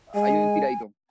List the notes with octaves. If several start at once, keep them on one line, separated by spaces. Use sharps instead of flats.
G#3 G#5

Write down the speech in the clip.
hay un tiradito,